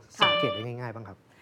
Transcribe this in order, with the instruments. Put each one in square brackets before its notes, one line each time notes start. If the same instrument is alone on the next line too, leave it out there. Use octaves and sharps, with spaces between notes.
[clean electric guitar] D5